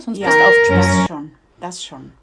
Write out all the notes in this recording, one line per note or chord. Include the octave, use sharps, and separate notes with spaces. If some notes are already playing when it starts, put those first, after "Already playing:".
A#4
F#2 C#4 A#4